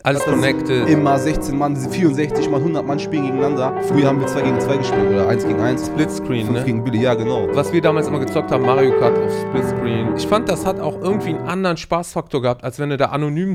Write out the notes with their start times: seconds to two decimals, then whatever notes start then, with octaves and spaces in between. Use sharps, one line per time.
0.20 C5
0.30 E2 C3 D#3 B4
0.81 G2 D#3 G3 C5
0.94 D#5
1.07 C5
1.32 G2 D#3 F#3
1.83 C2 B2 G3
2.30 A4
2.35 D#2 D#3 F#3 G4
2.86 A2 E3 G3
3.16 F#4
3.27 G4
3.38 A2 E3 G3 A4
3.51 F#4
3.63 F#4
3.76 G4
3.89 C2 C3 F#3
4.06 B4
4.23 C5
4.40 C2 B2 G3 B4
4.57 B4
4.84 F#4
4.92 A2 G3 G4
5.43 D#2 D#3 G3
5.95 E2 D#3 G3
6.46 C2 B2 G3
6.97 D#2 D#3 G3 G4
7.10 A4
7.23 A4
7.35 G4
7.48 G2 E3 G3 B4
7.66 B4
7.83 A4
8.00 G2 D#4
8.03 F#3
8.13 D#4
8.26 E4
8.39 F#4
8.51 A2 G3 G4
8.64 G4
8.77 G4
8.90 A4
9.02 A2 E3 G3 A4
9.54 E2 B2 G3
10.05 E2 D#3 G3
10.57 A2 G3
11.08 C2 B2 G3 F#4
11.34 E4